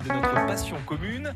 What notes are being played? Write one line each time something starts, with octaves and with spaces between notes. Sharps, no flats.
C#4
B3
A3 C#4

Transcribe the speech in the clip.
de notre passion commune.